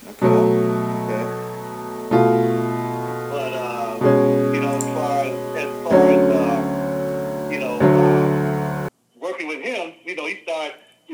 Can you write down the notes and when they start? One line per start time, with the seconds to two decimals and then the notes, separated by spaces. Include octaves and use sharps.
0.21 B2 F#3 A3
2.11 B2 A3 F4
4.01 B2 G#3 C#4
5.91 D2 D3 F#3 C#4
7.80 D2 D3 F#3 A3